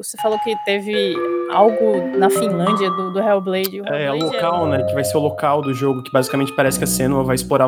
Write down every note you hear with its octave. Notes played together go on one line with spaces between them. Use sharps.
G#5
G#5
B4
F4
E5
C5
C4
G4
F3
D6
C5 C#5 E6
G2 D#5 F5
D#6
A4
D#6
B1